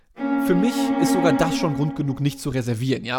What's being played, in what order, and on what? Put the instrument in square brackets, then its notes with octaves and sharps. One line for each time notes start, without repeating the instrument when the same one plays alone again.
[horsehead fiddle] A#3 C#4